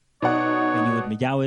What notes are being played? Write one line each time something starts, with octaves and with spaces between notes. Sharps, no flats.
B2 D#4 C#5 D5 F#5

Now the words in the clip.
Ik weet niet hoe het met jou